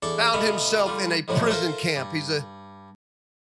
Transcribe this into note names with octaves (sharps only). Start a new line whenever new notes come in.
E2 D4 A4 D5 C#6
D2 B2 A3 B3 F5
D3 G3 F4
F2 A2 C3 F#3 D4
F4 A4 A#4 C5 E5 F5
G2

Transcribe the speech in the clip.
found himself in a prison camp. He's a